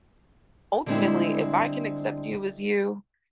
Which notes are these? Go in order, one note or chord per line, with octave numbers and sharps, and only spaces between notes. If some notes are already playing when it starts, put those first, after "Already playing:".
D3 G3 G#3 C4 D4 E4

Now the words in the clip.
ultimately if i can accept you as you